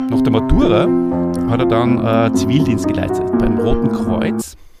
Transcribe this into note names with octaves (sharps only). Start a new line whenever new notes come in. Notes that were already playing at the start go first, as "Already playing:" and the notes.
Already playing: C4
C3
C3
F3
C4
F2
C4
F4
A2
C4
F#2
F#2
D#4
F#4
A#2
A#3
A2
A2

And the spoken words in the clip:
Nach der Matura hat er dann äh, Zivildienst geleistet beim Roten Kreuz